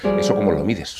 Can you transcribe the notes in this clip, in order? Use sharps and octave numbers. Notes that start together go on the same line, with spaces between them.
F3 G3 F#4 G#4 D5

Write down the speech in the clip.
¿Eso cómo lo mides?